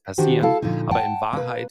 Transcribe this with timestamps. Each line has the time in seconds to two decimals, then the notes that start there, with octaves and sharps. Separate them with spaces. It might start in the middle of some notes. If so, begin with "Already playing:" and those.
0.18 D#3 D4 F#4 G4 C5
0.42 E4 F#4 A4 F5 A5
0.62 A#2 D3 F3 D#4
0.91 F#5 G5 A5
1.33 A#3 B4